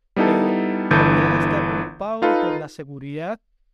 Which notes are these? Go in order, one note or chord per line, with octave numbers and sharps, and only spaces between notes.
G3 B3 D#4 E4 A4
G1 D3 E3 A4 G6
D#4 F4 A4 B4